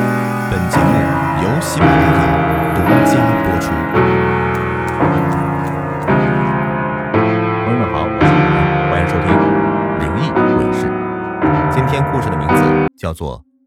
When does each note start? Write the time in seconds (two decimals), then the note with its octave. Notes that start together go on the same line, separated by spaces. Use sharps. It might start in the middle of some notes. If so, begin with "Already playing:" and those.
Already playing: B2 G#3 B3 D4 G4
0.73 G1 F2 C#3 E3
1.79 E1 D#2 C#3 E3
2.86 G#2 E3 G#3 C#4
3.94 E2 B2 F#3 A3
5.00 G#1 F#2 D3 F3
6.08 D2 C3 F3 G#3
7.14 A2 F3 A3
8.21 D#2 D3 F3
9.28 A1 G#2 E3 G3 A#3
10.35 A2 F#3 B3 D#4
11.42 F1 D#2 D3
12.49 D#2 D#3 G3 B3